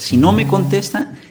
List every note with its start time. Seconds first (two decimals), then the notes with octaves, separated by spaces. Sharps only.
0.10 G2
0.22 G2
0.34 C#3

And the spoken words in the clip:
Si no me contesta,